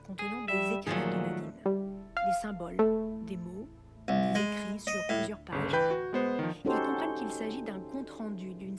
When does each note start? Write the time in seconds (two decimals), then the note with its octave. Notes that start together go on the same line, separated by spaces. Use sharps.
0.19 G#4
0.48 G3 E5
0.87 A#2 D#3 F3 F#3 A3 F4 G#4
1.66 G3
2.17 F5
2.79 A3
4.08 C2
4.35 G#3
4.87 D#5
5.09 A2
5.52 G1 C#3
5.73 E3 B4 G5 B5 G6
5.91 F#4
6.13 G#3 B3 C5
6.39 D#3 F3
6.65 C#4 D#4 F#4 G4 A4 C5